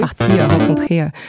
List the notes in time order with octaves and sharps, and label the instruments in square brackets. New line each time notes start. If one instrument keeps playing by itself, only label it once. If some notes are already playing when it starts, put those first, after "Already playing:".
[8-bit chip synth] A#2 [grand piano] F4
[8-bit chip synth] A2
[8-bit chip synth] A2 [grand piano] E4
[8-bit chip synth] G2
[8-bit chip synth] A2 [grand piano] D4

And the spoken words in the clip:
partis euh, rencontrer euh,